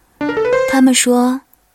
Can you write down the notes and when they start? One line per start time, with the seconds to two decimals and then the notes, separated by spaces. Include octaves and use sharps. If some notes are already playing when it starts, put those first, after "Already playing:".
0.21 D4
0.29 A#4
0.37 A4
0.45 B4
0.53 C5